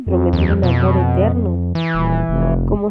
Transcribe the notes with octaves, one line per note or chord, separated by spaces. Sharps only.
F2
D#2
B2
E3
D#1
F1